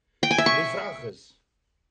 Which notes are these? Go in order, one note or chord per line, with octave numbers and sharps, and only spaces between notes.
G5
G#5
E5
C#6